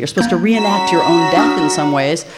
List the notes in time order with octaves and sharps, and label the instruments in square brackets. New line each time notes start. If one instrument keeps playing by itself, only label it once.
[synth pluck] A#3 G6
[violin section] C#4 E6 B6 [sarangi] F#4 [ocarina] A#5
[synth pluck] D4 D#6 F6
[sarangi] F#5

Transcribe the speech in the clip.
You're supposed to reenact your own death in some ways.